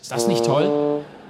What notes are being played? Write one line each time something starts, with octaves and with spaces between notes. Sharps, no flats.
A#2
D3